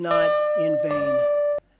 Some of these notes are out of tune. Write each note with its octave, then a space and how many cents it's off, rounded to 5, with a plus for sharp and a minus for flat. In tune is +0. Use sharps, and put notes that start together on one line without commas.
D5 +35
D5 -5